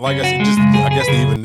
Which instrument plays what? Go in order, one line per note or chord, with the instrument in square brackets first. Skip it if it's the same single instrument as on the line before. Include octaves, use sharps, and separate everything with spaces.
[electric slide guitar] F#2 C#3 C#4
F#4
G#3
F#2 C#3 G#3
G#4
G#4
B4
F#2 C#3 G#4